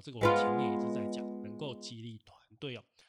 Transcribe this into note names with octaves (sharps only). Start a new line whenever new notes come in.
G#3 B3 F4